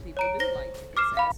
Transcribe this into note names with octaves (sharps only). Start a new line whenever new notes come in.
C#5 A#5 D7
C5 A#6 G7
D6 F6 C7 E7
F5 B5